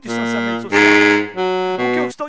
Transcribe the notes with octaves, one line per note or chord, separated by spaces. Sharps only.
A#2
G#2
F#3
B2